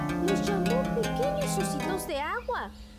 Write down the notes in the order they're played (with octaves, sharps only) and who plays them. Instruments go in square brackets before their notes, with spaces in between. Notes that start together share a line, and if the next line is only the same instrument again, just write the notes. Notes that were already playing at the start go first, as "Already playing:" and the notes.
Already playing: [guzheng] F2 D3 A3 C#4
F3
G#3 C#4
F3
G#3 C#4
E3
G#3 C4
E3
G#3 C4
G3
B3 D#4 G#4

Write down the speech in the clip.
los llamó pequeños ositos de agua,